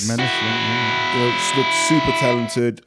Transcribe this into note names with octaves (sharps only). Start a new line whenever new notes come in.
E4 F#4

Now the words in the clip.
Silver medalist, yeah, yeah. You know, looked super talented.